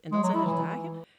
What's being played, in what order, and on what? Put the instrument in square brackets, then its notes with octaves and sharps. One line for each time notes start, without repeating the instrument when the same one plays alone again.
[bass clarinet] G#3
F#3
E4
E3